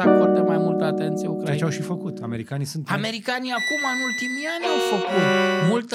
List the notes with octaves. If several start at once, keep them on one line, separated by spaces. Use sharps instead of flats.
G3 A#3 D#4 F#4 D5 F#5
B6
A#3 F#4
G3 F#4 C#5 B5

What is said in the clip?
acorde mai multă atenție Ucrainei. Ceea ce au și făcut. Americanii sunt... Americanii acum, în ultimii ani, au făcut multă